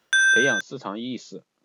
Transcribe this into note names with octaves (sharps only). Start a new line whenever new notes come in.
G6